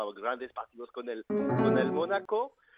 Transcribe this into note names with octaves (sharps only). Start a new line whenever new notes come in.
G#3
C#4
B2
A3
F#3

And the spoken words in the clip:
a grandes partidos con el con el Mónaco